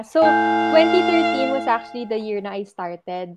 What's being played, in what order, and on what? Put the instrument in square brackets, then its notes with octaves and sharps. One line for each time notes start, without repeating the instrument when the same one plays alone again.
[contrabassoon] A2 [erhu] F5 [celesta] G#5 G6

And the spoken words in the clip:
So, 2013 was actually the year na I started.